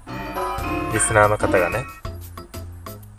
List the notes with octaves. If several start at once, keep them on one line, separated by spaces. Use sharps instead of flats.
B1 G2
F#4 C#5 G5 B5 D#6 E6
A#1 D3 D#3 F4 C6 D#7
C#6 G6 C#7 E7
G#2 D3 D4 D#4 F4
C#6 E6 A#6 C#7 D#7